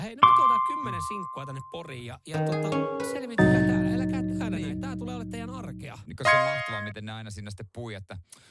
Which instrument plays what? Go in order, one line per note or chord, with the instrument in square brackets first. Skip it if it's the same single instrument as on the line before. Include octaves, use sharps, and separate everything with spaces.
[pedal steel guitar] C6 D6
[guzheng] D#3
G#4
C#4
B4
[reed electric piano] C2 A2 F#3 D#4 A6
[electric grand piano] D#5 F5 C6 G#6 C#7